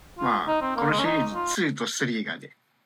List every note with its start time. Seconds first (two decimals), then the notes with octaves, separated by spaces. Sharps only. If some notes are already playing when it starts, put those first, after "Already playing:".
0.18 F4
0.47 D#4
0.61 C4
0.76 A#3
0.91 G#3
0.99 C#4
1.05 D#4
1.34 F4